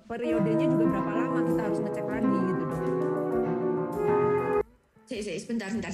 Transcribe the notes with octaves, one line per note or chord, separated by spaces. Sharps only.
D#4 E4
D#3
D#4
D#3
C4
E3
C4
E3
F3
G#3
C#3
G#3
C3
C4 E4
C4 F#4
C4 G4
E3 F#4
C#3
D4
D4
A#3
F3
D4
F3
F#3 G#4
F2
F2
B3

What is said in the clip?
Periodenya juga berapa lama kita harus ngecek lagi gitu dok? Sik, sebentar, sebentar.